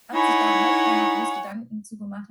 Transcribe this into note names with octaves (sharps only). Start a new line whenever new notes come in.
D#4 E4 C#5 F#5 G#5